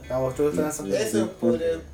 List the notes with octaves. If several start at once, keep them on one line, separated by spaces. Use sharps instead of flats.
F2
G2
A2
A#2